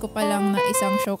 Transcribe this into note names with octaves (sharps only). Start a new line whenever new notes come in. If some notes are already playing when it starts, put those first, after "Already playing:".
D4
G4
B4
C5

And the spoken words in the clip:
ko pa lang na isang show.